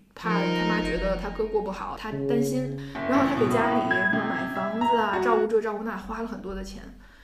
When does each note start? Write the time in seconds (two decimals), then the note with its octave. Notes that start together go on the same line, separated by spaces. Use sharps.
0.23 F3 D#4 A#4
2.12 C#3
2.95 F#1
3.14 A1
3.37 B2
3.51 A2
3.91 G#6
4.13 C3
4.56 E5
4.81 A#5
5.13 F#4